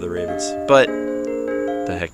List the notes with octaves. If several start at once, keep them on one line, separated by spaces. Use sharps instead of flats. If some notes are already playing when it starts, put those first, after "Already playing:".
Already playing: A#3 G#4
D#5
D4 G4 F5
D#5
D5
A#3 D4 G#4 C5
C5
A#4
D4 G#4 C5
F5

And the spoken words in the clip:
the Ravens. But the heck